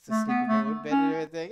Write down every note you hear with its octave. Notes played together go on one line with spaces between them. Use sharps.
A3
B3
A3
C#4